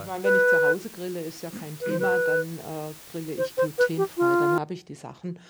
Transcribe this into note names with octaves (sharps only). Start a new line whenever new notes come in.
B4
B4
C5
B4
C5
C5
B4
G4
F4